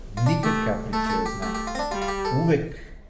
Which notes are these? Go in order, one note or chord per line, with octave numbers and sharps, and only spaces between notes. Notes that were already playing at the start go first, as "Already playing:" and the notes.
F4
D4
A3 G4
A3 A4
A4
G4
A3 G4
G4
F4
C4
D4
G3 F4
F4
G4
A4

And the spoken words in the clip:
nikad kapriciozna, uvek